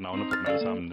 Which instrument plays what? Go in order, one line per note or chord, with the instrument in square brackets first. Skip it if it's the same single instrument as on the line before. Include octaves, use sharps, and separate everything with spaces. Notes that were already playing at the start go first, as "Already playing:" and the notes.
[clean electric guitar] C4 D#4
[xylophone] F6 A6
[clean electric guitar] D2 C#4 F5 [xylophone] A4 D5
[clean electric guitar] A#3